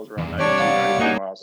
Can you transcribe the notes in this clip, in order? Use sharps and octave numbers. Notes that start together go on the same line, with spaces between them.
E2
C2 D4 G4 C#5 D5
B3 D5 F5
A#3 C#4 D#4 F#4